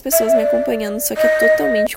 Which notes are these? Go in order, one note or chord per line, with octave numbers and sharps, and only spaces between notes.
E5
D5
D#5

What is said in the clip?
pessoas me acompanhando, só que é totalmente